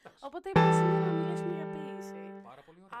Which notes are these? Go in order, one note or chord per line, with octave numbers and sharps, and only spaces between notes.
E3 G3 A4 A5